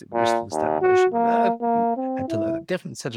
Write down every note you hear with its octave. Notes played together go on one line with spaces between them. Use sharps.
A#2
D#2
F#4
A#3
A#3
C4
E4